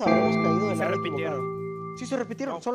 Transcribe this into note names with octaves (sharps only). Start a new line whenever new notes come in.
A2 E3 G4 D6 C7